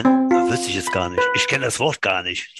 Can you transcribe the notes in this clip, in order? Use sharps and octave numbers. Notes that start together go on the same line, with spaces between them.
C4
F4
B5
B4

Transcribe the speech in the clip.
Da wüsste ich jetzt gar nicht. Ich kenne das Wort gar nicht.